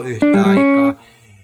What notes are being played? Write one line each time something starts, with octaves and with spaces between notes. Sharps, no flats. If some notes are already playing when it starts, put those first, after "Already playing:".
D4
G3
G3
C#4